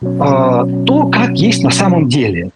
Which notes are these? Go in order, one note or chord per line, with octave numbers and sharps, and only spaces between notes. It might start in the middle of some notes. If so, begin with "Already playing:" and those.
B2 F#3 C#4